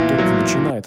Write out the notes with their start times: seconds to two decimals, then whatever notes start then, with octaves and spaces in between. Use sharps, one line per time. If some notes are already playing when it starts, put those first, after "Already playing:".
Already playing: B1 A#2 E3
0.18 F#3